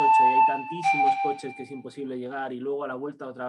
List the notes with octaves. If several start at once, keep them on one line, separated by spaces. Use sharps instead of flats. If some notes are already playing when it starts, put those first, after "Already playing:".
Already playing: A5
G5
G5